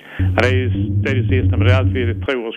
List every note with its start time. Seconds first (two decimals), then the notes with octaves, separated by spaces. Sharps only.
0.19 F#2
0.46 G2
0.75 G2
0.83 A2
0.88 G2
1.02 A2
1.29 F#2
1.43 F#2
1.58 G2
1.71 F#2
1.84 F#2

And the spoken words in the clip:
Ja, det är ju det, är det sista men det är allt vi tror oss